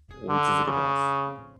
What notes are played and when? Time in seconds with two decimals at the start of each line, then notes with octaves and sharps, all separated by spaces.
0.29 D3
0.66 C#3